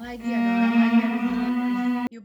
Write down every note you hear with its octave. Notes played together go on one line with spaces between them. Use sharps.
A#3
B3